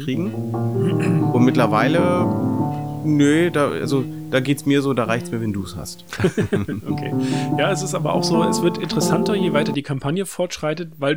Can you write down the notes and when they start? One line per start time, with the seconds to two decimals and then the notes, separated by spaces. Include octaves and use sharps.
0.13 A2
0.33 A#2
0.54 A#2
0.75 G3
0.91 D#3
1.06 D#3
1.21 D3
1.37 D#3
1.57 D3
1.77 C3
1.97 G2
2.18 A2
2.40 C3
2.60 D3
3.83 D#3
5.06 F3
6.90 D3
7.12 C3
7.32 D3
7.52 D3
8.14 F3
8.34 A3
8.55 A3
8.91 A3
9.01 F3
9.06 G3
9.22 G3
9.38 A3
9.53 A3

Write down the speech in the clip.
kriegen. Und mittlerweile, nö, da, also, da geht's mir so, da reicht's mir, wenn du's hast. Okay. Ja, es ist aber auch so, es wird interessanter, je weiter die Kampagne fortschreitet, weil